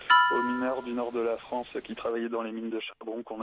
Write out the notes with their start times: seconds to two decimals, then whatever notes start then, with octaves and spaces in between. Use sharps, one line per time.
0.10 B5 E6 F6 A6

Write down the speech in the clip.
aux mineurs du nord de la France qui travaillaient dans les mines de charbon qu'on